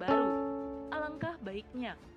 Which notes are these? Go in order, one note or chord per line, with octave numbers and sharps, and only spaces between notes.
C#4 A4